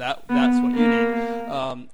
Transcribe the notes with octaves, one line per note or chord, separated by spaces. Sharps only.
B3
A#3